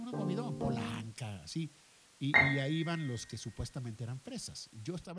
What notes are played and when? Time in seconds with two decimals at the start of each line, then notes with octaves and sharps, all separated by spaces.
0.13 D3 D#3 A#3 G4 C5
0.61 G#2 D#3 F3 A#3
2.34 A#6 C7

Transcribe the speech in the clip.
menos movido, Polanca, así. Y, ahí iban los que supuestamente eran fresas. Yo estaba